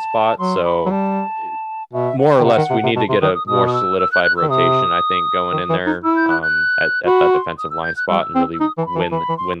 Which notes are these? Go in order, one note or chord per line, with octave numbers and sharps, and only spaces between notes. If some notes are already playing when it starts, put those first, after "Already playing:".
Already playing: A5
F#3 C6
B5
F#3
G3 A5
B2 E5
F#5
G5
D#3
C3 F#5
D#3
C3
C3
B2 A5
C3 C6
D#3 D#6
D#6
B2 D#6
D#6
E6
E6
F#6
F#6
D#3 E6
C3 D#6
D#3
E3
D#4
E4 E6
G6
F#6
F#6
F#4 B5
C6
D#6
E6
G6
F#6
G3 E6
C4
E6
D#4 D#6
E3
A5
B5
E3
A5
E3 B5
E3
C6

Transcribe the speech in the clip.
spot. So more or less, we need to get a more solidified rotation. I think going in there um, at at that defensive line spot and really win win